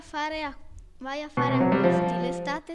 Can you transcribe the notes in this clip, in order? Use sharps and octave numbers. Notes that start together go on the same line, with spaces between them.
B2
C3
F#3
G3
F3